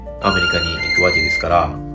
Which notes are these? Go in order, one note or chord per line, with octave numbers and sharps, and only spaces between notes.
F6
C7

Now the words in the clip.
アメリカに行くわけですから、